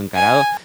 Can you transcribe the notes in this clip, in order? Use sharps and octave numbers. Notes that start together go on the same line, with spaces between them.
G#5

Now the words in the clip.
encarado,